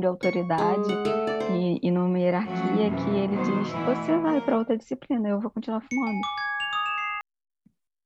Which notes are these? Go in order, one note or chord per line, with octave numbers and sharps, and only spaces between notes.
C#6
G#3
F#5
A3
D5
C5
F3 F#3 A3 C#4 F#4
F#2 C3 E3 A3 A#3
D#2 B2 D#3 F#3 C5
B2 E3 A3 E4
F#3 A#3 A#4
C#7
G#5
D6
G#6
F7
D#6
E7
C7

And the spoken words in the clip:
de autoridade e, e numa hierarquia que ele diz: você vai para outra disciplina, eu vou continuar fumando.